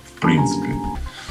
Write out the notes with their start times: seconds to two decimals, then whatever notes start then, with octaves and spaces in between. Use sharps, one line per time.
0.24 F#2 D3 G3 A#3 A5 B5
0.37 G#5 A#5